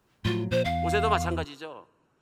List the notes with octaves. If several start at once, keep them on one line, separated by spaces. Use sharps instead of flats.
A2 F3 F#3 F4
A#2 F3 C5
E2 F5